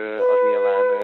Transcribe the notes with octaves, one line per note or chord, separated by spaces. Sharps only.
B4